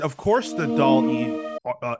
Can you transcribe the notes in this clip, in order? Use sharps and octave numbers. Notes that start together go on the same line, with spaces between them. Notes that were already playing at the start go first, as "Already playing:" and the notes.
A#3 D#4
D#5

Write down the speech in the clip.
of course, the DALL-E uh,